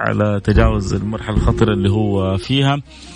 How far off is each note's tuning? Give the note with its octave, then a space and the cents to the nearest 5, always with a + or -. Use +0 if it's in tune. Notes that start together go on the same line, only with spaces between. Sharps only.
F4 +45
F4 +20